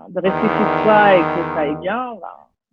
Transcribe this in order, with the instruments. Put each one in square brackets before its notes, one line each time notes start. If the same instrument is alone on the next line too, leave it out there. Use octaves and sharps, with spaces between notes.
[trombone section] E2 D#3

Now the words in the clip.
de, rester chez soi et que ça aille bien, bah,